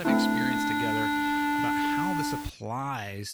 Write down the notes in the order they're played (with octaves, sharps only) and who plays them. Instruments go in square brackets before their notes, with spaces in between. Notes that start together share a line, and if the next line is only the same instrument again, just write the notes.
[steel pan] A3 C4 E4 [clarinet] D4